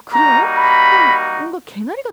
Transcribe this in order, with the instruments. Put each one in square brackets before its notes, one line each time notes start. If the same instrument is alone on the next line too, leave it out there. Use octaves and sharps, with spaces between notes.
[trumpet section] G3 A#3 D#4 F#4 A#5
B5